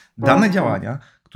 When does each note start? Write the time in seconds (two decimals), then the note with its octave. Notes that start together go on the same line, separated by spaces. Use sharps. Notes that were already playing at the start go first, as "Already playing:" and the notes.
0.22 C#2 C#3 E3 C#4
0.60 C#3 E3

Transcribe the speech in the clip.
dane działania,